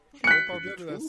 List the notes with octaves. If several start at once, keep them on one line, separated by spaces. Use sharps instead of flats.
F#6 B6 C#7